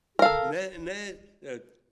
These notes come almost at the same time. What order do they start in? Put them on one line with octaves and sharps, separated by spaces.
A#4 F5 A4